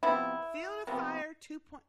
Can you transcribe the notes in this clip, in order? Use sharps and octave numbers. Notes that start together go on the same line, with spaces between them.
C3 F3 B3 E4
C3 F3 B3